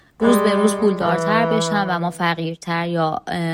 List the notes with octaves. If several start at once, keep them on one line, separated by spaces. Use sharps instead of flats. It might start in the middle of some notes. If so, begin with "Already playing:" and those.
G3 G#3
E3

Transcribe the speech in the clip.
روز به روز پولدارتر بشن و ما فقیرتر یا